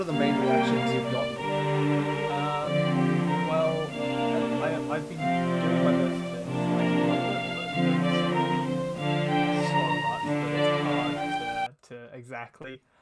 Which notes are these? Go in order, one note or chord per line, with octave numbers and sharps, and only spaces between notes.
C3 G3 A#3 F5
G5
F5
D5
D3 G3 D4 A#4
A#4
D3 F3 C4 D5
G4
A#4
D5
C3 A#3 D4 F5
C3 F3 C4 F5
D5
C3 F3 A#3 D4
A#4
F5
D3 F3 C4
D5
A#4
C5
D3 F3 D4 F5
G5
A#5
D3 F3 D4
D5
F5
G5